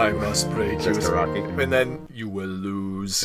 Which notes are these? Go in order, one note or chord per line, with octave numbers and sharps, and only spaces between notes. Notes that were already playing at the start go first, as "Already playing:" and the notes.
Already playing: C5
D2
D3 F3
D#2 A#4
D#3 A4
D#2 A#4
D#3 C5
F2
D#3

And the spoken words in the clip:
I must break Says you. to Rocky. and then you will lose.